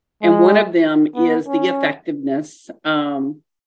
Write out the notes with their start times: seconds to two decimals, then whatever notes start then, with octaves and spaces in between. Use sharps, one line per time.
0.22 G#3
1.15 B3
1.47 C#4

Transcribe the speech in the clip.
And one of them is the effectiveness um,